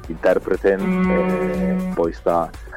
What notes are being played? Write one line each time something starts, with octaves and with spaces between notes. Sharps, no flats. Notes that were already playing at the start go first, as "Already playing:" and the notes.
F#3
F#3